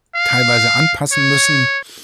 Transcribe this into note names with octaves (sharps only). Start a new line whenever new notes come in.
F5
C#5